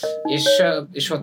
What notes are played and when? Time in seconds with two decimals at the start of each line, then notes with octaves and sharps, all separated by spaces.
0.03 A#4 D#5
0.25 D#4
0.46 C#5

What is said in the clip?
És, és ott...